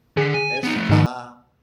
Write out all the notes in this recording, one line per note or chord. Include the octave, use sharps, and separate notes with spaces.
D3 G#4 B6
G#5
B3 D#4
F3 A3
G#2 D#3